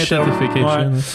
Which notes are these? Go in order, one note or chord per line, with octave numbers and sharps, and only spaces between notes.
A2 F#3 D4 A5